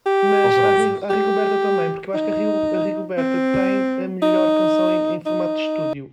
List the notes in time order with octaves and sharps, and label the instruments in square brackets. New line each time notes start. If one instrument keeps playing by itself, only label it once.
[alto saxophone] G4
G4
D#4
C4
D#4
D#4